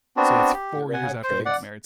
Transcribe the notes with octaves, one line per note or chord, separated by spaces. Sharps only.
B3 C4 D4 F#4
G4
F#5 G#5
C5
D5 F#5